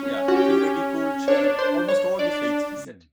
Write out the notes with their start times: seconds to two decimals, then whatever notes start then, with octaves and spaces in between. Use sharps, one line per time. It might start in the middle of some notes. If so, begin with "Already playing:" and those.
Already playing: C#4
0.28 F#4
0.36 G4
1.27 D4 C#5
1.59 C5
1.88 C#5
2.19 D4 D5